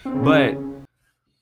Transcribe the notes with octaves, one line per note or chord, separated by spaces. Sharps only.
C4
C#3
C#4
C#3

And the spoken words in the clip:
But